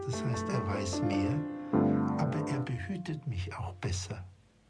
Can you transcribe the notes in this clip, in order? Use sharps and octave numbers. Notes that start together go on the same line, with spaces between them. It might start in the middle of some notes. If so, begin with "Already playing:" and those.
Already playing: G4
A3
A3
G3
A3
C4
D4
F4
D4
G2 D3 A3 C4 F4